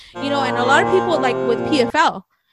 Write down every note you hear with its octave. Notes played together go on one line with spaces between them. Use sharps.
A#2 F3
C#3
D#3
F3
C3 F3
A#2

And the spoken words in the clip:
you know, and a lot of people like with PFL,